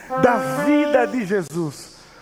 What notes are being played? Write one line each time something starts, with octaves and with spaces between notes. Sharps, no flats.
C4
D4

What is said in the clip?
da vida de Jesus.